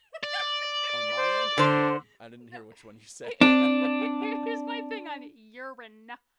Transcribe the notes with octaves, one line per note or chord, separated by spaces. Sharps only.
D5
C5
D3 D4 C5
C4 D4